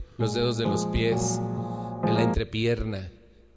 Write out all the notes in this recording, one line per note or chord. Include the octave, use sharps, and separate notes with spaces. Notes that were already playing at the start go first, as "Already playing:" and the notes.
A#2 G#3
F3 G#3
A#2 F#3
A#2
F3 G#3
A#3